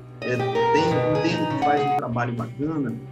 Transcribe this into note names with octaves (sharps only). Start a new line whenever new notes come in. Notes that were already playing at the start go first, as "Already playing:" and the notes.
D#5
G4
A#4
G2
B2
G#4
D#4
C#3
F#5
G#4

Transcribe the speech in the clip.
é, tem, entende que faz um trabalho bacana